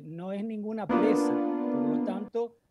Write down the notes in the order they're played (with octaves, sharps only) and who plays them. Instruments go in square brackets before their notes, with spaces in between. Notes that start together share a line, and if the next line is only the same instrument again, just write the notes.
[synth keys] A#3 B3 D4 F4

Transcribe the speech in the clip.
no es ninguna presa, por lo tanto,